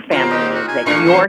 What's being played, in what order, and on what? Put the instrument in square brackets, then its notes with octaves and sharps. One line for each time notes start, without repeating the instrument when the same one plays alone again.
[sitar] D#2 G#2 C4 [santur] F4 A#4
[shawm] G4 [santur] D#5
[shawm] F#4
G#5
[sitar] A2 D4 A#4 [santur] A3 F5 [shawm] C#6
[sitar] E2 B2 C5